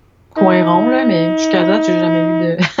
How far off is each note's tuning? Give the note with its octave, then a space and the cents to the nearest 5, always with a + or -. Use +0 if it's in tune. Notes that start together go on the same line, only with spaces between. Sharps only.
D#4 +35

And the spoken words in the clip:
coin rond, là, mais jusqu'à date, j'ai jamais eu de,